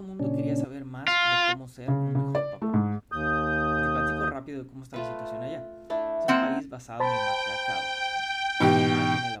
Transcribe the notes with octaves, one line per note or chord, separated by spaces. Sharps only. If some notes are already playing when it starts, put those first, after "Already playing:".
A#2 C#3 C#4 D4
F4
C#3
C#3
D5
A3
G#2
D#2 D#6 G6
A3 F4 B4
A3 D4 E4
A#3 C4 F#5
C5 G5 A5 B5
G#2 B2 E3 D#4 G4